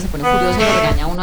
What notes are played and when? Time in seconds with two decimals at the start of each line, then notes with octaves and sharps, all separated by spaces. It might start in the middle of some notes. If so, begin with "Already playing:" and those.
0.23 B3
0.58 A3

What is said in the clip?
se pone furiosa y lo regaña uno